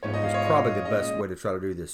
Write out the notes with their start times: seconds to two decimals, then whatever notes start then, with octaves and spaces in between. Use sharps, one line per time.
0.03 G#2 F3 B3 D#4 C#5
0.14 D#5
0.24 F5
0.34 C#5
0.44 D#5
0.85 A#2 G#3 C#4 D#5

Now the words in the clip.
is probably the best way to try to do this.